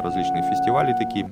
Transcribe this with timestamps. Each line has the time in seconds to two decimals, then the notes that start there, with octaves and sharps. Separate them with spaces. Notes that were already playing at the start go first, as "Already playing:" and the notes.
Already playing: C#3 F3 A3 C#4 F#5
0.73 A#2 F#3 A#3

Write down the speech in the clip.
различные фестивали такие,